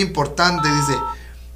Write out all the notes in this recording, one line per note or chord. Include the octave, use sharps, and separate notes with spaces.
A5
E6
A#5